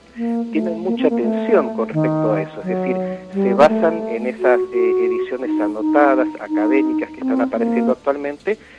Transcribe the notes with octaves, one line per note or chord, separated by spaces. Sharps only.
A#3
A3
A#3
C4
A#3
A3
D#3
F#3
G3
A#3
A3
F#4
F#4
D#4
D#4
D#4
C4
A#3